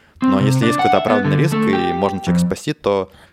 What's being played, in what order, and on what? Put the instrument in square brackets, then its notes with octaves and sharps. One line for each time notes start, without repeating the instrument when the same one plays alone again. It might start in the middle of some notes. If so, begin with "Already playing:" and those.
[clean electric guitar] C4
C3
D4
F#5
E5
B3
D3
A3
G4
F2